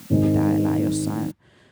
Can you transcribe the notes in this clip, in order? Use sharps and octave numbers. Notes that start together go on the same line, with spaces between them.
G#1 G#2 D#3 G#3 C4